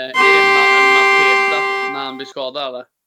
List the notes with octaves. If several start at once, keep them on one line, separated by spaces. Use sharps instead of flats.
G4 C6